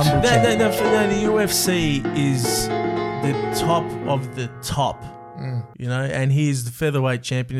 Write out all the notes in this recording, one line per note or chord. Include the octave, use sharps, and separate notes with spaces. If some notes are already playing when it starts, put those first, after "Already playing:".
G#5
A2 D5 F#5
C#5 F5
F3
A4 C#5
B4
A2 F#4 A4
F3
A2
F3
A2 F#4 A4
F4 G#4
F3
F4 G#4
A2 A4
G#4
F#4
F4 G#4
F3
B2